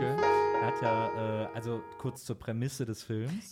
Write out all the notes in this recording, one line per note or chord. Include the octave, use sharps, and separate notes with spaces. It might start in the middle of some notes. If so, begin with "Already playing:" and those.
Already playing: G#4
G#4
A#4
A#4
A#4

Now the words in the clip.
Okay. Er hat ja, äh, also kurz zur Prämisse des Films.